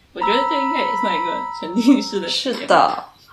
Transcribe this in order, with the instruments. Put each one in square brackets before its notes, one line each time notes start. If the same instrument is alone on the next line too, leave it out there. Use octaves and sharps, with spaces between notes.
[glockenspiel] A#5 E6 [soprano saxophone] B5